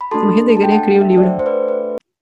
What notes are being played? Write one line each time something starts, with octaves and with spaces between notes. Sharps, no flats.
B5
A3 D4 F#4 A4 A5 C6
A5
G5
F#5 A5
F#5
E5 G5
D5
C5 E5
C5
B4 D5
B4